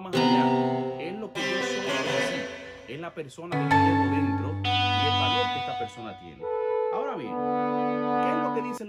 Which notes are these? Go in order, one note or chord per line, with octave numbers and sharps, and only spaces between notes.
C3 B3 A#5
G3 C4
B3
C3 G#3 C#4
F2 A3 B3
D3 B3 C#4
G2 A4 A5
B3 F#5
A4 B4
D3 B3